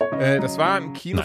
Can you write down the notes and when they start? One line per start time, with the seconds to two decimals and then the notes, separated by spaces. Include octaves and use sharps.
0.01 C#5
0.12 C#3 D#5
0.38 F#3
0.65 C#3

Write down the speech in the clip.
Äh, das war ein Kino, Nein.